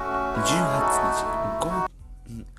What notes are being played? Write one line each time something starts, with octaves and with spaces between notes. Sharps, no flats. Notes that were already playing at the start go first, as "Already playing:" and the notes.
Already playing: A3 C#4 F#4
G#3 C#4 E4 B4
A4
G#4
A4
A3 D#4 F#4
A3 E4
D#4 F#4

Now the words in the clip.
18日、5、